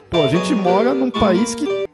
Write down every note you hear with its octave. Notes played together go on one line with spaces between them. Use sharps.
E4 A4 C5 F#5 A#5 D6
F#3 B3 G#4 C#5 D#5
A#3 B3 D4 G4
A2 G#3 A5 B5 C#6
A#3 B5
G4 D5